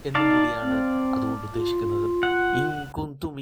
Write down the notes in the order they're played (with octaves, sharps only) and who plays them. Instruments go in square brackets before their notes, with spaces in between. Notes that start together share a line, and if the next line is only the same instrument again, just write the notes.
[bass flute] D#4 [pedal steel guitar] D5 F5 A5
[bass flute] C4
F4
[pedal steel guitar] F#5